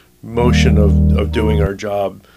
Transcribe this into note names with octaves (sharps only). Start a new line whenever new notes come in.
D#2 D#3 G3 A#3
D#2 D#3 D#4